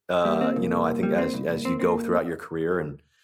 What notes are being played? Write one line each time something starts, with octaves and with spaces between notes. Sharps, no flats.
G3 A#3
C4
C2
C2
C2
G3
C4
C2
C2 A#3
C4
C4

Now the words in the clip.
Uh, you know, I think as as you go throughout your career, and